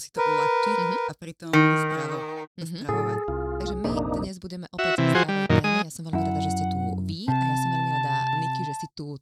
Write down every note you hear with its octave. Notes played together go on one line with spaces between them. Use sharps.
A#4 B4
D#3
A2 F#3 G#4 A4
C2 F4
A#1 F2 C3 A#3 D4 D#4
F#4 E5
C3 E3
F3 F#4 G#4 C5
G3
F#2 A#2 D#3
G#3 D#6
F#2 E4 F#5
C3 A5